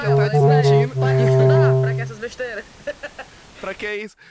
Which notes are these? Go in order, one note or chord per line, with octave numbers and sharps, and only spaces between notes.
C#3
D3
C#3
D3
C#3
C3